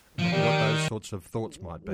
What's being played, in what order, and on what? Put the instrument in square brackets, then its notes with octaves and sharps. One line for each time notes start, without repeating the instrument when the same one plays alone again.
[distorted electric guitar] F3
[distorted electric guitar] D#3 [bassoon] G3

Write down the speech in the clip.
what those sorts of thoughts might be.